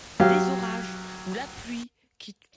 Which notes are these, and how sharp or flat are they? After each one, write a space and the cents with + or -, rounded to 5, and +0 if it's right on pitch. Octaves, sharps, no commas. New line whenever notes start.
F#3 +0 G4 -10 F5 -15